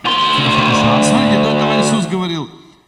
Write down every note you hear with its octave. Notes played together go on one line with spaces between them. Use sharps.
D2 C6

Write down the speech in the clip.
zugefügten Schaden. Смотрите, до этого Иисус говорил,